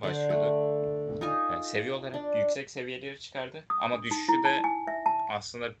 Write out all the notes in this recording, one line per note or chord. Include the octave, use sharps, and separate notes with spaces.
D3 C5
A3
D#4 F4 D#5 G#5
D4
D#6
D4
D#4
E4
A5
G#5
E5
A5